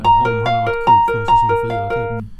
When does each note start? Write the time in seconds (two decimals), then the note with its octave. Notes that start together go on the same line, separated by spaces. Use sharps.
0.04 A#5
0.25 A#4
0.46 F5
0.66 A#4
0.87 A#5
1.08 A#4
1.28 A#5
1.49 A#4
1.70 F5
1.90 A#4